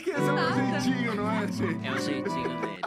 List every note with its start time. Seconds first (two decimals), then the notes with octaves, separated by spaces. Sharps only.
0.14 D3 G3 B3 F#4 B4
0.49 B2 G3 C4 G4
0.84 C3 F#3 B3
1.19 A2 F#3 C4
1.55 A2 F#3 B3
1.89 G3 D4 F#4 C5
2.25 E3 B3 E4 B4 D5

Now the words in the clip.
que esse é o meu nada. jeitinho, não é, gente? É o jeitinho dele,